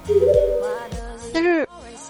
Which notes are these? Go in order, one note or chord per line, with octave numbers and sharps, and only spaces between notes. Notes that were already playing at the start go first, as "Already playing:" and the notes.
G#4
G4
B4
D5
B4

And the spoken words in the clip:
但是